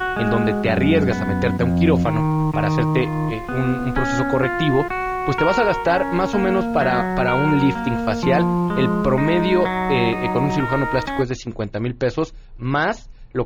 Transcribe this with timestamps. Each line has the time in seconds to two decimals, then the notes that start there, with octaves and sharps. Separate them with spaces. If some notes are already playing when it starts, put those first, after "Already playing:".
Already playing: F#4
0.16 G#3
0.64 F#2
1.11 B3
1.59 F2
2.06 D#3
2.54 D#3
3.01 F4
3.49 B3
3.96 C#4
4.43 F4
4.90 F#4
5.38 A#4
5.86 C#4
6.33 A#3
6.81 F#3
7.28 A#4
7.75 A#3
8.23 F3
8.70 G#3
9.18 D#4
9.65 F#3
10.13 D#4
10.60 A#4
11.07 C#4